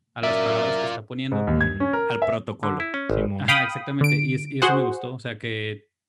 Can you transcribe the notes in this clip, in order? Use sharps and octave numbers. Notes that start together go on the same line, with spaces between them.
F#2 F4 A#4 D5 E5
G#2
D#2
G#6
C#4
A#4
E5
D3
E4
C#4
G#1
F5 G5 B5 D#6
D3 D7
F#4 G#4 C5 F#5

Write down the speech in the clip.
a las palabras que está poniendo. Al protocolo. Simón. Ajá, exactamente. Y, es- y eso me gustó. O sea, que